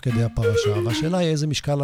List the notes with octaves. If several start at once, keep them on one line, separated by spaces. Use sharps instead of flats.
A#3
A#4
A#4
G#4
F4
D#4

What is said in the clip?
כדי הפרשה, והשאלה היא איזה משקל